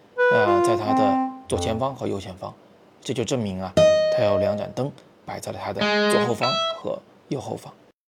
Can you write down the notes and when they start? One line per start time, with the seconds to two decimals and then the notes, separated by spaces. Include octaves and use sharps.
0.18 B4
0.46 F4
0.85 C4
1.46 F2
3.77 D#5
5.81 G#3
6.43 E5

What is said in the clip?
呃，在它的左前方和右前方，这就证明啊。它有两盏灯摆在了它的左后方和右后方。